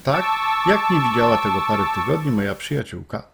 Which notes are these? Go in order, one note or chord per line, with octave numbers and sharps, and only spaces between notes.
A5 C#6 D6 E6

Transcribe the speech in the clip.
tak, jak nie widziała tego parę tygodni moja przyjaciółka